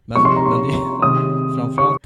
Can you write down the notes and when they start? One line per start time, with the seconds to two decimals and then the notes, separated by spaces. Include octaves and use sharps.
0.16 C3 F3 G#3 C#6
0.25 C6
0.36 A#5
0.46 C6
1.02 C3 D#3 G#3 D#6
1.78 C#6